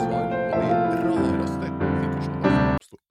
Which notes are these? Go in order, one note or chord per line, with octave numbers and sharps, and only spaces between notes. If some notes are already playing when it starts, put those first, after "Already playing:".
Already playing: C2 A#2 F3 A3 G5
F5
C5
C2 A#2 F3 A3 E5
F4
E4
E4
F2 D3 G3
F2 D3 G3
D2 C3 G3 D4